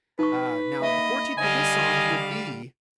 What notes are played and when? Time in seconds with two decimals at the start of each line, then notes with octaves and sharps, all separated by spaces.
0.19 D#4 B4 C#6
0.82 A#3 D#5 E5 B5
1.38 D3 G3 D#5 F5 G#5